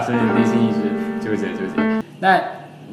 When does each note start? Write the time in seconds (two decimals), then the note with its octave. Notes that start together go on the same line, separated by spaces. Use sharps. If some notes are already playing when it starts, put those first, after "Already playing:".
0.13 A#3
0.20 A3
0.29 G3
0.36 A3
1.78 A3